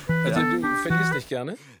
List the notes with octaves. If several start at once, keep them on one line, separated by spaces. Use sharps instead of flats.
E3 B4
B3 A4
D4 G4
E3 F#4
B4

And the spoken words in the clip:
Also Ja. du verlierst nicht gerne?